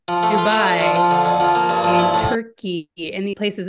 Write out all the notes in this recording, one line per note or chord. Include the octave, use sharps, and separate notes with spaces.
F3
A3
F4
A3
D4
F3
F3
D3
F2
F3
A#3
G2
F3
E4
A2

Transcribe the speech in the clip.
Ooh. Dubai, in Turkey, in these places.